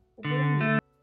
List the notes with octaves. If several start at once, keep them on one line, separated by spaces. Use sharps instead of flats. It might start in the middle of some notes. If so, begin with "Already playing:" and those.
D3
A3